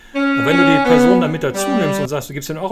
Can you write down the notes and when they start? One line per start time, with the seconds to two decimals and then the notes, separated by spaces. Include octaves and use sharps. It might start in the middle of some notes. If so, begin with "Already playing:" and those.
0.15 C#4
0.51 C#4
0.85 B3
1.55 G3